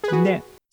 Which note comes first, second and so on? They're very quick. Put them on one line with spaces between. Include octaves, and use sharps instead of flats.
G#4 B4 F#4